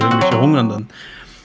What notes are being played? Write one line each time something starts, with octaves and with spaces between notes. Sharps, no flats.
C4
F#4
F#3
F#3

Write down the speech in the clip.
mhm. irgendwelche Hungernden.